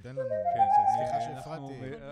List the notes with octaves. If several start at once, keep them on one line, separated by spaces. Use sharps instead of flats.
C5
D#5
F5
G5
G#5
G5
D#5
F5